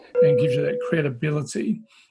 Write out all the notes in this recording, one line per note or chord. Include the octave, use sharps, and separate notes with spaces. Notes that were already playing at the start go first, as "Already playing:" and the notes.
B4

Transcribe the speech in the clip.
and gives you that credibility